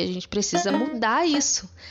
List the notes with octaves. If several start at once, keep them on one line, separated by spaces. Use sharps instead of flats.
F4
C#4
D#4
C#4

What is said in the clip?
A gente precisa mudar isso.